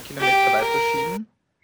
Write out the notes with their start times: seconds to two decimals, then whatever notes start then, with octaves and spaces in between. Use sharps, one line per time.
0.20 G4
0.62 A#4